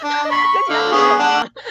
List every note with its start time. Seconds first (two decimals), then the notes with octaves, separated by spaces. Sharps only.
0.04 D4
0.31 B5 C#6
0.44 C#6
0.69 D3 F5
0.92 B3 G#4 C#6
1.19 D4 F#5